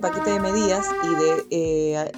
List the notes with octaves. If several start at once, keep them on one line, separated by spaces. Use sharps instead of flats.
D#4
G4